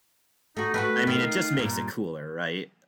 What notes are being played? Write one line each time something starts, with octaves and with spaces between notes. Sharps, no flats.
A3 D#4 F#4
A3 F4 F#4 B4
D#3 F4
G2 A#2